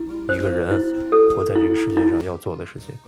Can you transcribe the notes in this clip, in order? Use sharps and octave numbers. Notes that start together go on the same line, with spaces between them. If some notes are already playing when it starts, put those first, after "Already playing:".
Already playing: E4
C5
E4
A4
E4
E4